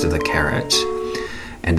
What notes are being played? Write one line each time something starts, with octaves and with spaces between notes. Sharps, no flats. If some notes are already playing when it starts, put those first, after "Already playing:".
Already playing: A#3 D4 A4
C6
A#5
A#3 F#4 A4